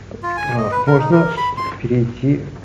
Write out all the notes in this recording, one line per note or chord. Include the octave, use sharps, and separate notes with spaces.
F4
G#5
D#5
B4
A#4
D#4
A#4
B5
C6